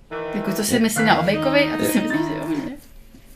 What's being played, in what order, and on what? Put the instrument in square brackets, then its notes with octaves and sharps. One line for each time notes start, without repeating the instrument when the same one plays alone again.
[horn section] D#3 E3
[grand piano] D#2 F#6 B6 [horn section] E3 A#3 F5
[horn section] D#4
[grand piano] D#3 E4 A6